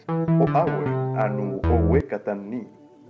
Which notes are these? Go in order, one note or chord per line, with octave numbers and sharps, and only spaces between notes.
E3
E3
D3
D3
C3
E2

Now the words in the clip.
O awen anu o weka tan ni.